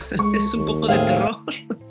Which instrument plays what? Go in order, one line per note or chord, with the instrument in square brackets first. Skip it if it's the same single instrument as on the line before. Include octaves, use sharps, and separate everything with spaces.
[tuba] G#3 [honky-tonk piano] C#6
[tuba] D#2
[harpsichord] A2 C4 G#4 [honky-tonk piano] F5